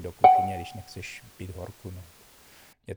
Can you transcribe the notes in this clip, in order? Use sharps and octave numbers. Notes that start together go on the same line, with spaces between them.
F#5 G5